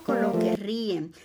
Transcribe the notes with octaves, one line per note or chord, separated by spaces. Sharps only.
G3 A#3
F3 A3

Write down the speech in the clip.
con los que ríen,